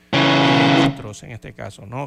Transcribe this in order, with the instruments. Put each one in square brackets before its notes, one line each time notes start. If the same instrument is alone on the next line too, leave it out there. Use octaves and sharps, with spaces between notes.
[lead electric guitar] C#3 E3